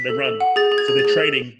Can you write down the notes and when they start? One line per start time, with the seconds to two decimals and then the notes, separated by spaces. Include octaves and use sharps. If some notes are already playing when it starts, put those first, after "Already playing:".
Already playing: B6
0.09 A4
0.25 A4
0.40 F#5
0.56 G#4 A6
0.72 G#4
0.78 G#6
0.88 G#4
0.99 A6
1.05 G#4
1.19 A4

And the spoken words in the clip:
they run. So they're mm. training